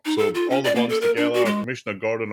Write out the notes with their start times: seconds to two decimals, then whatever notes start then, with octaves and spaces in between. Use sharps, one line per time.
0.05 D#4
0.18 A4
0.35 F4
0.50 C#4
0.64 D5
0.76 A#3
0.89 A4
1.02 A#4
1.17 D4
1.34 F#4
1.46 G#3